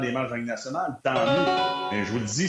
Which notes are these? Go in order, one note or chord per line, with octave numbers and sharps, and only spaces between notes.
C#5
C#4
C#4
F#4
B4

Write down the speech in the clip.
les matchs Ligue nationale, tant mieux. Mais je vous le dis,